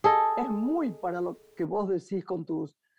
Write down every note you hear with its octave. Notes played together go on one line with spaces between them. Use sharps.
G#4 A4 D#5